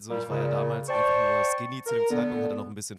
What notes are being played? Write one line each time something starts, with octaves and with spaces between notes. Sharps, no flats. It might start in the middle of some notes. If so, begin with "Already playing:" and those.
A#2 G3
A#2 C#3
C5 D5 G5 A5 C#6
A#4
D3 B3